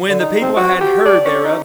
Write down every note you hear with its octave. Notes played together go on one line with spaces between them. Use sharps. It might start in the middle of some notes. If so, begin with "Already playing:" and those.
D3
D#4
C4
F#4
G4
D5
C#4
D#4